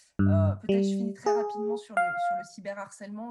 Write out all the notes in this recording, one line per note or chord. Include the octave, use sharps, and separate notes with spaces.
G2
G3
G#4
F5